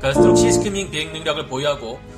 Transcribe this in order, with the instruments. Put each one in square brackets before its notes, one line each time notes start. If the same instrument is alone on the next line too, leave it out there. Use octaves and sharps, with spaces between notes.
[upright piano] A#2 F3 A3 D4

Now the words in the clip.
갈수록 시스키밍 비행 능력을 보유하고